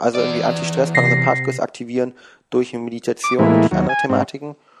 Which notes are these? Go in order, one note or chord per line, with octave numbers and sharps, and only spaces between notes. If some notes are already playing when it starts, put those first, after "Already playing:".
E2 D5
C3 A#6 C7
D6
A2 E3 G#3 A#3 E4
D#2 F#3
G#5
G#2 C4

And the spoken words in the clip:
also irgendwie Antistress, Parasympathikus aktivieren durch Meditation und durch andere Thematiken.